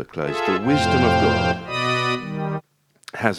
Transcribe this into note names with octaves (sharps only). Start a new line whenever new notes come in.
F4 G#4 A4 E5
F2 A2 C3 C5 F5 G5
B2 F#4 D5 D#5 B5 D#6
D#3 G3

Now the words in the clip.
a close The wisdom of God has